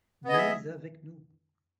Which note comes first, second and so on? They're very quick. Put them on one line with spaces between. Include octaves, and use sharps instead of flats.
B3 D#5 G#4 E5